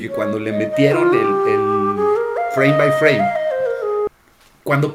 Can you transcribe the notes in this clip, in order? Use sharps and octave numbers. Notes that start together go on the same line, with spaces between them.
C#5
D#5
D#5
F4
G4
G#4
A#4
F5
D#5
F5
D#5
C5
A#4
G#4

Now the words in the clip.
que cuando le metieron el, el frame by frame, cuando